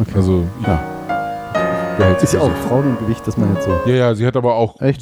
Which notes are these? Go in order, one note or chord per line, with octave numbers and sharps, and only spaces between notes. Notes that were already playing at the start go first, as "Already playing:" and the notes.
G#1
F#2 D#3 F#3 F#5
G#1 F5
F#2 F3 D#5
G#1 C#5
F#2 C#3
F#1
F2 C#3 G#3
C#5
C5